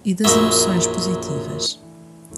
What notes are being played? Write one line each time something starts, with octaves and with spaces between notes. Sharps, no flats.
A#1 F#2 F#3 D#4 E5